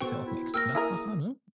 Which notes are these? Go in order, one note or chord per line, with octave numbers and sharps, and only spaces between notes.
B3 F#4 A4 C5 G5 C#6
E4
A#3 G5 E6 F6 A#6
E4 G#4 A#4 D#6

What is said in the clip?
Ist ja auch ein Ex-Gladbacher, ne?